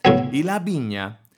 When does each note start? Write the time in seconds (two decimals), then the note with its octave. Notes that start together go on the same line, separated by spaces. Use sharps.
0.05 A2 F#3 B3 C#5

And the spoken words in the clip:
Y la viña